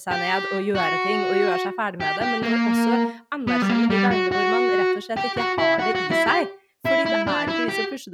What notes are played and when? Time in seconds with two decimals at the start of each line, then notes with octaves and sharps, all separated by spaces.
0.11 G4
0.75 F#4
2.01 G4
2.22 G4
2.43 A#3
3.47 B3
3.62 G3
3.69 A#3
3.90 G3
4.11 F#4
4.32 F#4
5.17 G4
5.37 F#4
5.58 E4
5.79 F#4
5.95 F#4
6.11 E4
6.27 G4
6.85 E4
7.05 E4
7.27 D4
7.48 E4
7.69 G4